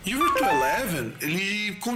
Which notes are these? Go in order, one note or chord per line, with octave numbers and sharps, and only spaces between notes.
D6
C#6
C5
G5
A5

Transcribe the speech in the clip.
E o Virtual Eleven, ele,